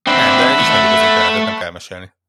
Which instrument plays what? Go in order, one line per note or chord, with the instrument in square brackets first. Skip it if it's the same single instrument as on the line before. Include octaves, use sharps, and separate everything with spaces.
[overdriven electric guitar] C4 D4 [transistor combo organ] E5 F#5 B5
[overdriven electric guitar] A3